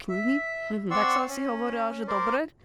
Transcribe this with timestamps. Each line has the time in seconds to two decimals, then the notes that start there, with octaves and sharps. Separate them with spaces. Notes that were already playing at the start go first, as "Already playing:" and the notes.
0.09 E5
0.91 C4 D5 F#5 C6 C#6 E6
1.29 C#4
2.08 A#4 C5 D5